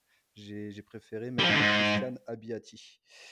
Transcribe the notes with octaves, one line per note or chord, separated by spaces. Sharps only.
G3
F3
G#2
D3
G#2